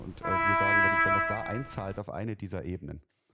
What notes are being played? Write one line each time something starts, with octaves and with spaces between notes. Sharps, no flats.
E4